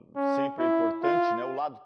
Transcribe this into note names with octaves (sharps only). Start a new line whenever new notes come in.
C#4
E4
F4